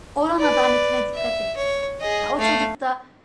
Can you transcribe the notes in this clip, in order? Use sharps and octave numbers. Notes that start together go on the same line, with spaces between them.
B4 D5
E5
C#5
G#4 D#5
A3 F5